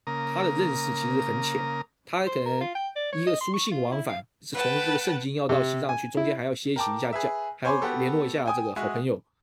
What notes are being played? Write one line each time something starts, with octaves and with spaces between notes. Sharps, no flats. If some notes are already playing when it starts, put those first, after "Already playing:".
C#3 A#3 A#4 A#5 D#6
C5
A#4
F4
G5
D5
C#5
D#5
C6
C#6
F4
E4
F5
B4 F#5 G5 A5
C3
G#5
E4
A#4 G5 A5 D6
G#4 B4 E5
C5 C#5 G#5 B5 C6 D6
B3 F#4 G4 A4
G5 G#5 D#6
G#3 F#4 E5 G#5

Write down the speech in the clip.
他的认识其实很浅，他可能。一个书信往返是从这个圣经要到西藏去，中间还要歇息一下，叫还要联络一下这个好朋友，